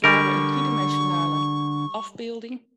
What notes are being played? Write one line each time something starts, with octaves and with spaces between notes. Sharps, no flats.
D3 G3 A#4 C#6